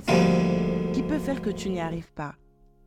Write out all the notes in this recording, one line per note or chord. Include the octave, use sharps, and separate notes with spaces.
D2 G#2 D3 F3 G3 A#3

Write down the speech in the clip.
ça, qui peuvent faire que tu n'y arrives pas.